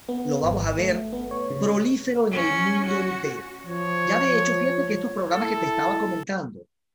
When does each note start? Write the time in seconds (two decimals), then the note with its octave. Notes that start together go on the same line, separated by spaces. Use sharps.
0.09 B3
0.44 G#1
0.78 A3
1.13 B3
1.31 C#5
1.50 C#3
2.32 C#4
2.86 F#4
3.64 F3 C#5
5.30 E4 A4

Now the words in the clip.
lo vamos a ver prolífero en el mundo entero. Ya de hecho, fíjate que estos programas que te estaba comentando,